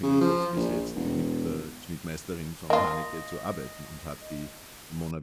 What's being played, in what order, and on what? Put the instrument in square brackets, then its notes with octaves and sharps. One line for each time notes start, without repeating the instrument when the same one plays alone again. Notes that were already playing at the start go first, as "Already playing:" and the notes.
[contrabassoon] C#3
F3
A#1
E1
[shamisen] A#3 F4 [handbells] D#5